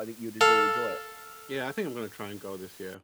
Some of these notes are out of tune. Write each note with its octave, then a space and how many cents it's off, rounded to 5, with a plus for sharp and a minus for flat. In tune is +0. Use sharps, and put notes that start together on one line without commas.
A4 +0 F5 +0